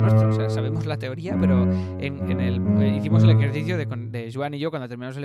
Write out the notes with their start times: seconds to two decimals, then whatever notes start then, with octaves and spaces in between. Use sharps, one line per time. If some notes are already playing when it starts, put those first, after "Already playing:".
Already playing: A2
1.29 F#2
2.20 F#2
2.65 G#2
3.11 A2